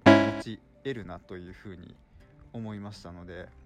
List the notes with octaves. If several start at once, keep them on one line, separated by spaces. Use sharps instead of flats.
G#2 C#4 E4